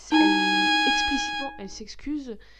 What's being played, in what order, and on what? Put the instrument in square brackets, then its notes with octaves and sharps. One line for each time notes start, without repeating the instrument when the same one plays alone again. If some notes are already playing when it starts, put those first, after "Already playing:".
[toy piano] D#4 E4 [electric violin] G#5